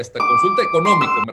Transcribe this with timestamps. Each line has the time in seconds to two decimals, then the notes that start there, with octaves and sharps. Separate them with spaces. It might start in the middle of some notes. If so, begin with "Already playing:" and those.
0.20 D6
0.85 C6
1.01 E6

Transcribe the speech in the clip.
esta consulta económico, me